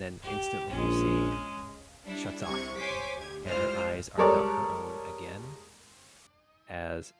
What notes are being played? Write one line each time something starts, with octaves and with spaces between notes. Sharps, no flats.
G4
A#1 G#3 C#4
G3 D4 E4
C2 C3 C#6 G#6
C5 C#5 G#5 C6 D6 B6
D2 G4 G#6
E3 G3 G#3 F4 C5 F6
G3 G#3 A4 A#4 C#5 D5